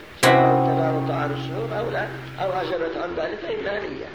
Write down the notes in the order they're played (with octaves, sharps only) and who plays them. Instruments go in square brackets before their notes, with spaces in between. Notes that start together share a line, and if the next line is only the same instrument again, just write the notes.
[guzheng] C3 C4 C#4 E4 F#4